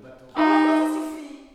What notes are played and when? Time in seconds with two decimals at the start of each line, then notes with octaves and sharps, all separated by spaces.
0.37 D#4